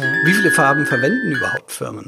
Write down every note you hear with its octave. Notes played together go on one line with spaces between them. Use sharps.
C#4 E4 G4 G#6
A6
F#6 G#6
F#6 G#6
G6 A6
F#6 G#6